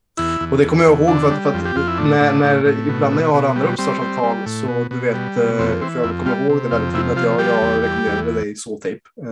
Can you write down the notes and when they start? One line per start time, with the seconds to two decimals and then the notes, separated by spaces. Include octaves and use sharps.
0.17 E2 E4
0.41 E2
0.63 E2
0.86 E2
1.08 D3 D4
1.30 G3
1.54 F2
1.65 G4
1.76 F2 F4
1.88 E4
1.98 A2 D4
2.20 A2
2.44 A2
2.65 A2
2.89 B2
3.12 B2
3.34 B2
3.56 G3
3.79 G3 C4
4.01 G3
4.23 G3
4.46 A2
4.68 B2
4.91 B2
5.14 G3
5.36 B2
5.59 F2 C4
5.81 E3 C4
6.03 F2 E4
6.26 G3 F4
6.49 C3
6.71 F2 F4
6.94 C3 E4
7.16 F3 F4
7.39 G3 G4
7.61 E2
7.84 G3
8.06 E2